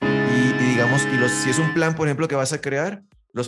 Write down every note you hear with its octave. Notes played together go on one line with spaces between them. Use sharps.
C#3 G#3 D#4 E4 G#4 A6